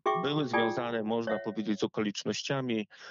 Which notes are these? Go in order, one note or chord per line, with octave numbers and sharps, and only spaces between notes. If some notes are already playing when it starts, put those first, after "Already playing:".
F#4 G#4 E5 G5 C#6 D6
F4 G#4 D5 G5 G#5 D#6
C#5 E5 F#5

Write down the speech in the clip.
były związane, można powiedzieć, z okolicznościami